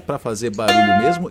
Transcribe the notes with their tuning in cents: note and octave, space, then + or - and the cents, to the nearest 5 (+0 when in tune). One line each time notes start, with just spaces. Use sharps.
F4 +0 F5 +15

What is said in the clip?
para fazer barulho mesmo